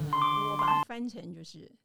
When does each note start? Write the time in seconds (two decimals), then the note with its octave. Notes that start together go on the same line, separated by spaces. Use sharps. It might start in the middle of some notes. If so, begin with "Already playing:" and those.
Already playing: D3
0.13 C6
0.22 D6
0.59 C6
0.68 A5